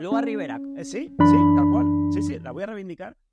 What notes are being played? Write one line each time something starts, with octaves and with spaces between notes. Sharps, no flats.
C#4
F#2 E3 D4 B5